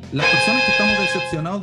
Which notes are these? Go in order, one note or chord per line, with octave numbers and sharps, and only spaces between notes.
C5 G#5